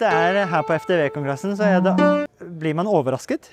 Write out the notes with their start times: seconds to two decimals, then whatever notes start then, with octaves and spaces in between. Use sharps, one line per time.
0.11 A4
1.59 F#3
1.98 D4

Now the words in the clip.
Det er her på FDV-kongressen, så er det, blir man overrasket.